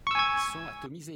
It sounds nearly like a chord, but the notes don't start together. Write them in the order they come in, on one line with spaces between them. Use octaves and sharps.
C#6 E6 G#5 G#6